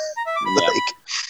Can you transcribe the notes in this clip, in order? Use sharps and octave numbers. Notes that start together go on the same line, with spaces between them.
A#5
E5
D6
B5